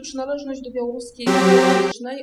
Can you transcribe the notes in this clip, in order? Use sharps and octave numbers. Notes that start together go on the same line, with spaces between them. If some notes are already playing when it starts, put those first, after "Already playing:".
F#3 C4 G4